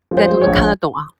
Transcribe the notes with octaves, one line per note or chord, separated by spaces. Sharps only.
F3
C5
G#3
C#5
A#1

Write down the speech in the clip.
应该都能看得懂啊。